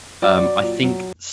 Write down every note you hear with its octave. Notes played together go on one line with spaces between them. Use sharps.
F#3 D5
D5
F#3
A#2
F#3